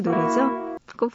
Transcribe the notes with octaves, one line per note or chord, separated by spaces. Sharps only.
A#3 E4 F#4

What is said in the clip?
노래죠? 꼭